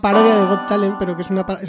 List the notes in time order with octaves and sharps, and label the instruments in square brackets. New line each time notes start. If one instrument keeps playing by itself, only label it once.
[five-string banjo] G3 D#4 D5 [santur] B3 C4 D4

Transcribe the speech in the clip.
parodia de Got Talent, pero que es una, es